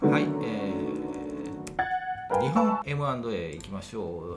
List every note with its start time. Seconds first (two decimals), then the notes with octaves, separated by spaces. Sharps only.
0.02 D3 D#3 F#3 A3 B3 C#4
1.79 F#5 G#6 A6
2.30 A#4 B4 F5 G5 G#5
2.56 B4 G#5 A5 C#6 E6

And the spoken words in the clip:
はい。えー、日本 M&A 行きましょう。